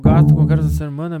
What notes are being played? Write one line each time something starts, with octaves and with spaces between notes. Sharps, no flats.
D#2 D3 A3